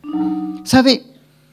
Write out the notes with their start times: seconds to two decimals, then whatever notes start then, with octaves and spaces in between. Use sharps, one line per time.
0.04 D4
0.09 D#4
0.13 F#3